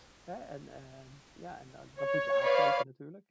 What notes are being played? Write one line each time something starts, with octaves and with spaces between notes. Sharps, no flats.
C#5
B4 D5 F5